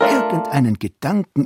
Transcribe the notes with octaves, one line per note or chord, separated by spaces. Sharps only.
A3 D4 F4 A#4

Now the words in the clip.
irgendeinen Gedanken